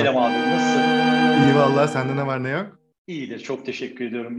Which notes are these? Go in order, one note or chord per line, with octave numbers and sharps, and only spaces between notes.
D#3 B3 G5